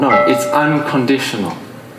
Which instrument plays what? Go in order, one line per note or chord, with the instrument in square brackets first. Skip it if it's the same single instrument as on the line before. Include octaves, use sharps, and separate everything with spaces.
[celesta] D5 G#5 E6 B6 C7